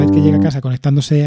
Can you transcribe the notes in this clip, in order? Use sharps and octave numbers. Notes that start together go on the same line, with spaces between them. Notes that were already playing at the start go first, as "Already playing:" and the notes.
Already playing: G2 G3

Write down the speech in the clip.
vez que llega a casa conectándose